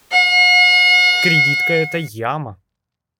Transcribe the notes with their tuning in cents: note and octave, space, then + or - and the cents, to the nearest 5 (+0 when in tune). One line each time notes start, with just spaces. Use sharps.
F#5 -45